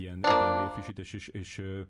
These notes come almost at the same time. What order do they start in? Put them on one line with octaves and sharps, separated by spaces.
D4 F3 A#3